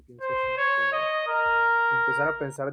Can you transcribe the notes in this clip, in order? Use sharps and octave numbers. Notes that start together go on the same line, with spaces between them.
C5
C#5
D#5
A#4